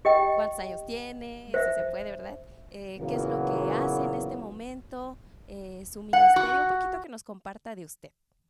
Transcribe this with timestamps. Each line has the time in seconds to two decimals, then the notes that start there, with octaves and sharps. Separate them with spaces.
0.05 G4 D#5 G5
1.54 C5 E5
2.99 A#2 C#3 E3 F#3 A#3 B3
6.13 F#5
6.36 F#4